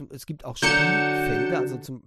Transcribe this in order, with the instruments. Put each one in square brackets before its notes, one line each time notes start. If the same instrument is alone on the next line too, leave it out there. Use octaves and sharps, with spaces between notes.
[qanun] D3 [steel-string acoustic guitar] F#3 D4 F#4 [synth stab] G6 C#7 E7